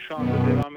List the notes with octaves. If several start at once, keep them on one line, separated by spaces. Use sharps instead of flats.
F#2 B2 D#3 B3